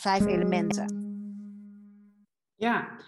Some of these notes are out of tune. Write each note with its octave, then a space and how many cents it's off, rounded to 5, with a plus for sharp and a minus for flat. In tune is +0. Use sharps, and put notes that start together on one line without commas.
G#3 -25